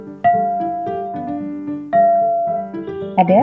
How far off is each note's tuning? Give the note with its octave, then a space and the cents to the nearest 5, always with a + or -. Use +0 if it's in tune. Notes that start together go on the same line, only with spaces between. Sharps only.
F5 +0
F5 -40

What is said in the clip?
Ada?